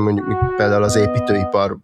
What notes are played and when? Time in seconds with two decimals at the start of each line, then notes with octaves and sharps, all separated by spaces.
0.17 F#4
0.84 B3 D#5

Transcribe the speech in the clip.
mondjuk például az építőipar